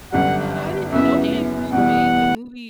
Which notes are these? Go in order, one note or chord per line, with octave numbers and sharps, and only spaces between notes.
G1 F#2 D3 G3 F#5
F#2 C#3 F#3 B3 E4 E5
E2 B2 G3 F#5